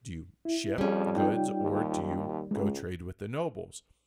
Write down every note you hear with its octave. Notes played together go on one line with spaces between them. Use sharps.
E4
F2 G3 C#4 G#4
D#4 F4 G5
D#2
C#2 G#3